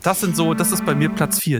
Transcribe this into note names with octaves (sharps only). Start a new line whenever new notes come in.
G3 A3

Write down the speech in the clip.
Das sind so, das ist bei mir Platz vier.